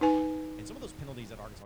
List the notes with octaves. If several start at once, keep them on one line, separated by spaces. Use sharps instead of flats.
D#4 B4 G#5